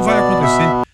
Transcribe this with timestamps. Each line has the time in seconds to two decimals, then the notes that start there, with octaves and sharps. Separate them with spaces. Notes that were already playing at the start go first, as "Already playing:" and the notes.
Already playing: B2 B3
0.08 D5
0.43 E5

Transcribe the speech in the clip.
vai acontecer